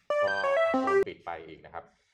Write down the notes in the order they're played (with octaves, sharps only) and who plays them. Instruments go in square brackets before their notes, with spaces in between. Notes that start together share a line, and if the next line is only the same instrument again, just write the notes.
[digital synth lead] D5
G6
C#5
E5
C4
G4